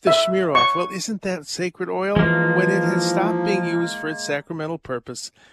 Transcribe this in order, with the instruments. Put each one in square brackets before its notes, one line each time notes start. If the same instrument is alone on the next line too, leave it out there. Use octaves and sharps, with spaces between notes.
[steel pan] E5
C#6
[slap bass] E3 [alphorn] F3 [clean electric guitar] G#3 A#3